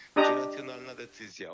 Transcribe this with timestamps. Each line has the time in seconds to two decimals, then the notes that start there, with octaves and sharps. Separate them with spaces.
0.16 D4 G4 D#5 A#5 D#6